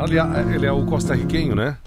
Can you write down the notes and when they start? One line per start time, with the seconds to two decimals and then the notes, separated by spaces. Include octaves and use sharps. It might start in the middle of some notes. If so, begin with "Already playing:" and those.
Already playing: E1 D3
0.14 E3
0.36 A#1 A2 F3
1.03 F1 E2 C#3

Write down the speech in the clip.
Aliás, ele é o costarriquenho, né?